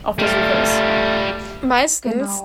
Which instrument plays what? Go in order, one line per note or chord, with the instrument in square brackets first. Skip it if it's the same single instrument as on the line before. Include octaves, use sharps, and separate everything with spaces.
[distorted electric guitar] G3 F4 [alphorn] A3